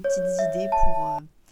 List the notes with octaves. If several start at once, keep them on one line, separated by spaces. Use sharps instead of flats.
C#5
E5
A5